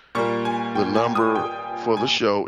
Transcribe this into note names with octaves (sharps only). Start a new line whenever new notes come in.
A#2 G3 A#3 C#6
G#5
G5
G#5
D#6
G5
G#5